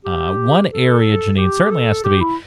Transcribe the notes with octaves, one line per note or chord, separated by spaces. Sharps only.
G4
A4
G4
A4
G4
E4